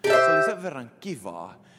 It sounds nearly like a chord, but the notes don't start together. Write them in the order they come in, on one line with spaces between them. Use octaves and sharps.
G4 A4 E5 C5